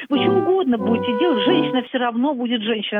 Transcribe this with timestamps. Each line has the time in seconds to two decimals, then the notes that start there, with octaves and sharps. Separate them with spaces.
0.14 A2 F#3 B3 G4
0.78 G2 F#3 C4 B4
1.42 D3 A3 C4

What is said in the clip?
Вы что угодно будете делать, женщина все равно будет женщина.